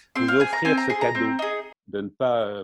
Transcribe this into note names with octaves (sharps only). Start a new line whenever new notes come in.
C4 C6
F5
G#4 G#5
A#5
C4 G#5
A#5
G#4 C6
A#5
C4
D#4 G#4